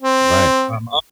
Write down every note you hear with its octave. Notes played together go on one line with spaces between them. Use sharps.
C4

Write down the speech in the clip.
right. Um,